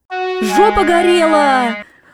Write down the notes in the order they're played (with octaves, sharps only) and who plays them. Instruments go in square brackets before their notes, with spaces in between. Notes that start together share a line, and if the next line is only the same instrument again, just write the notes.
[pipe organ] F#4 [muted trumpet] F#5
[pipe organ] G#3 [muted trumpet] G#5
[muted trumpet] F#5
G#4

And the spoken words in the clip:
Жопа горела!